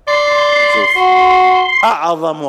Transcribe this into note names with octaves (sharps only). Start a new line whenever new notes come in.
D5 C6
F#4